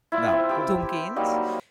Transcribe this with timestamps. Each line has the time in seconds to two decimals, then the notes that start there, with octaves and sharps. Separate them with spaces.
0.12 E4 F4 D5
0.33 C4
0.49 G4 D6 E6
0.80 G4
1.16 F#3 G3 A#3 D#4